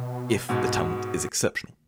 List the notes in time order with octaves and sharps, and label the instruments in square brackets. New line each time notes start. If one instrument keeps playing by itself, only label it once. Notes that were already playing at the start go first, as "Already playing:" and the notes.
Already playing: [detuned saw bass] B2
[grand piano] G#2 B2